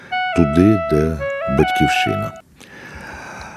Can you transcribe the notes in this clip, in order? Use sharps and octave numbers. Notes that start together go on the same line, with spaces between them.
F#5
E5
C#5
E5
G#5
F#5
F#5
E5